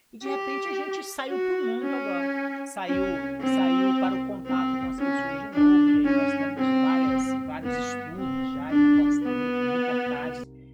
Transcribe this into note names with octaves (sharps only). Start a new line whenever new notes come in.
G4
F#4
C#4
C#4
C4
C4
C#4
D4
C#4
C4
B3
C4
D4
B3